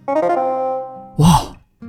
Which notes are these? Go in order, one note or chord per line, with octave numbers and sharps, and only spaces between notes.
C#4
D#4
F3
F4
C4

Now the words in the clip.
哇，